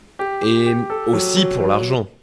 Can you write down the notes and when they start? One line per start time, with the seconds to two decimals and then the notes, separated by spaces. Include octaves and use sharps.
0.19 G4
0.43 G4
0.66 G4
0.90 A4
1.13 F#3
1.37 F#3
1.60 F#3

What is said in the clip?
et aussi pour l'argent.